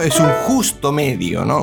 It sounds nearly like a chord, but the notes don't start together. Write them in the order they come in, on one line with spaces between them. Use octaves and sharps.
D#5 E4 E5 B4 A4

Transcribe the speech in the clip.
Es un justo medio, ¿no?